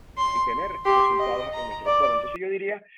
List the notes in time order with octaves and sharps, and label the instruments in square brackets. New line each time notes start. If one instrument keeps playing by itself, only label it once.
[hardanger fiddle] C6
[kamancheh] G4 [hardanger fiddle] C6
[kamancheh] D#5
[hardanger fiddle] A#5
[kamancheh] D5